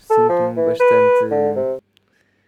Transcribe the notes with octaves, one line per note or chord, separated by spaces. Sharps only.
A4
F3
E3
B4
D3
C3